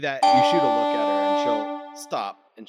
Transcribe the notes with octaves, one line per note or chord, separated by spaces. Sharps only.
D4 G5